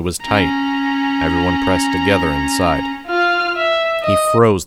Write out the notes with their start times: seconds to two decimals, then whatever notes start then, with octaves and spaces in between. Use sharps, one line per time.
0.22 C#4 A#5
3.07 F4 F6
3.56 E5
4.02 D#5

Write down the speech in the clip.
was tight, everyone pressed together inside. He froze